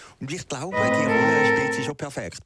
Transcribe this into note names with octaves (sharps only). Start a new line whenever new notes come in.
A2 C4 B4 D#5
A4 A#4